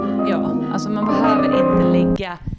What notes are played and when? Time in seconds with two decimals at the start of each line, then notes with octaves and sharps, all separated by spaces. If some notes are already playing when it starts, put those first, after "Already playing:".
Already playing: G#2 G3 C4 F4 D5 D6
0.19 D#5 D#6
0.48 D#3 B3 D#4
1.02 C6
1.09 D3 G3 C4 D#4 D5 D6
1.24 D#5 D#6
1.38 D5 D6
1.53 C5 C6
1.68 G2 F3 G#3 C4 D#4